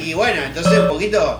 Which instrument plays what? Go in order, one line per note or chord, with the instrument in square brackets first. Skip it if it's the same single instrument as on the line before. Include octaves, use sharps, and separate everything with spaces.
[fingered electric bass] F3 [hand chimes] C#5 D5 E6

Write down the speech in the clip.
Y, bueno, entonces un poquito.